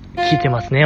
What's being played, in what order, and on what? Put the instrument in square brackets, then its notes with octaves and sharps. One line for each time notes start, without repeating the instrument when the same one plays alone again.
[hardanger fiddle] F4